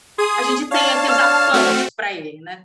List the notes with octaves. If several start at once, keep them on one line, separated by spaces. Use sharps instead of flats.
G#4 C6 D#6
D4 C#5 F5 A5
F6
A3 C4 F#4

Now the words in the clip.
A gente tenha que usar panos para ele, né?